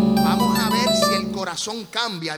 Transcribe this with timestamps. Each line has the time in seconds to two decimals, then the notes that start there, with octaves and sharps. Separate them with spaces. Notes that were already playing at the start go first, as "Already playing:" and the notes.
Already playing: D2 C#3 G3
0.17 G5
0.40 B5
0.55 A5
0.71 B5
0.87 E5
1.02 D5